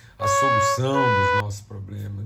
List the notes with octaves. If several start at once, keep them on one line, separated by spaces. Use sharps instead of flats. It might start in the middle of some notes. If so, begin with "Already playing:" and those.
C#5
B4